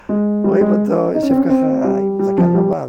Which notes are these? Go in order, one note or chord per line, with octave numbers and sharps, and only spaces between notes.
G#3
G3
G#3
D#4
C#4
C4
C#4
C4
G3
G3
F3
G3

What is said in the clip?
רואים אותו יושב ככה עם זקן לבן